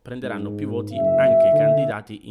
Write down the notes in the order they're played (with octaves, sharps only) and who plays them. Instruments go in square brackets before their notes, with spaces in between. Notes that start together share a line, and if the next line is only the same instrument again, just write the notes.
[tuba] G#2
[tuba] F#1 [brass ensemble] E5
[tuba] D3